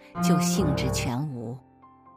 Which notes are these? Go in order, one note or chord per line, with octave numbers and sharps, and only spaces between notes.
F3
C2 G#2